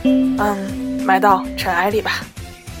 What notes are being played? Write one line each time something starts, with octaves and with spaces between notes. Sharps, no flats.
C4 D5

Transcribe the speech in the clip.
嗯，埋到尘埃里吧。